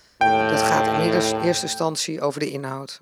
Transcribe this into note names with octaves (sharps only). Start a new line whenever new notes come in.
D#2 A2 G5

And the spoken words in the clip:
Dat gaat in eerste instantie over de inhoud.